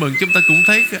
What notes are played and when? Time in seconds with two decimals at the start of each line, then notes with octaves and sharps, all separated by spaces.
0.14 C7
0.21 D7
0.29 E7